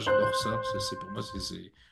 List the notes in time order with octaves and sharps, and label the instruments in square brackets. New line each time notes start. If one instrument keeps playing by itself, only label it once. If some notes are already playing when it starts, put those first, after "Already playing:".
[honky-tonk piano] C5 F#6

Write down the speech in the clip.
J'adore ça. C'est pour moi, c'est